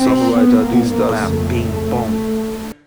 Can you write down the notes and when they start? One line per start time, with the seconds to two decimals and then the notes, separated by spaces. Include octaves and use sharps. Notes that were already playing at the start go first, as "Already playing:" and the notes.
Already playing: C4
0.33 B3
0.62 A#3
0.90 A#3
1.17 F2 C#3 A3